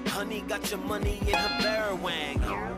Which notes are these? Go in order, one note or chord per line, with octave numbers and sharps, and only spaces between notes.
F5 G#5